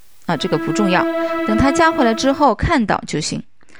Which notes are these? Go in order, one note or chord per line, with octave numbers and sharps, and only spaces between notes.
E4 E5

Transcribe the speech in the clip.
啊，这个不重要，等他加回来之后看到就行